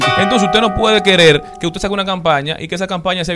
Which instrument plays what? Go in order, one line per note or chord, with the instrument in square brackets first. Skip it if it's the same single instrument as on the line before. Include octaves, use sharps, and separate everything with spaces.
[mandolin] F#4 G4 D#5 F#5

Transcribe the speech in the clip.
Entonces usted no puede querer que usted saque una campaña y que esa campaña sea